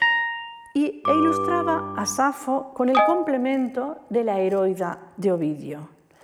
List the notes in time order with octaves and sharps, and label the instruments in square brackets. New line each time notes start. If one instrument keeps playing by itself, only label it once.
[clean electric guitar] A#5
[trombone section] G2 [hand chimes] D6
[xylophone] D#5 G#5 D#6